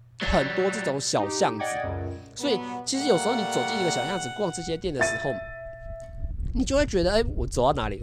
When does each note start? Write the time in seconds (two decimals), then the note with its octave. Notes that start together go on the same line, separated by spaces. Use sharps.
0.21 F#3 G3
1.19 D#4 G4
1.59 D5 D#5 F#5 G5 D6 G#6
1.83 C#2 F#2
2.39 F#3 G3 B3
2.96 G3 A3 A#3 F#5
4.99 E5 A6 D#7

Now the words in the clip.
很多这种小巷子，所以其实有时候你走进一个小巷子逛这些店的时候，你就会觉得，哎，我走到哪里？